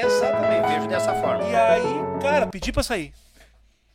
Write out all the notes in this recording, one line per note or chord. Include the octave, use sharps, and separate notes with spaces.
G#3 B4
G#3 E5
A2
E5
G#3
A2 F#5
G#3
A2 E5
G#3 F#5
F#2 E5
F#2 D5
F#3 C#5
F#3 B4
C#3 A4
F#2
F#2
F#3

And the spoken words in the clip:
Exatamente. Eu vejo dessa forma. E aí, cara, pedi pra sair.